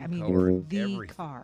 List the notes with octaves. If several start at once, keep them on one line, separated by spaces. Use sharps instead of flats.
F#2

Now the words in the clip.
Same I mean, color and the every car.